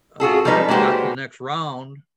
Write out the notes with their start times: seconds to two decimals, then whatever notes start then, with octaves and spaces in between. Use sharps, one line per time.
0.20 F4 F#4 G#4 A4
0.45 F3 G3 G#3 D#4 B4
0.69 G#3 A#3 F#4 G4 B4 C5